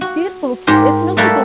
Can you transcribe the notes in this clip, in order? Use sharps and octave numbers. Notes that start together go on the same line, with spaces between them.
F#4
G#2 G4 A#4 C5
G3 A3 A#3 F#4 A4 E5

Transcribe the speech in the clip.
círculo que esse meu círculo